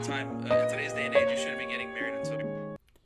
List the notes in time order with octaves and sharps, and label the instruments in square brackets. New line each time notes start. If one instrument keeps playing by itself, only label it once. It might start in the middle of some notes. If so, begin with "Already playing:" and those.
Already playing: [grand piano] A#2 G#4
C#4
A#2
[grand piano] B4 [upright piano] D#5
[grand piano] G4
A#3
[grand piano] A#3 [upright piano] C#5
[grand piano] G4
A#3
G4
C#4
D#3
G#3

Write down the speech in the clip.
time, uh, in today's day and age, you shouldn't be getting married until you're